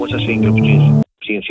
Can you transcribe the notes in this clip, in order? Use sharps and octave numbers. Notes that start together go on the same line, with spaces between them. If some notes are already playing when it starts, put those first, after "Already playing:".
Already playing: D4
A2
A3
A2
D3
A3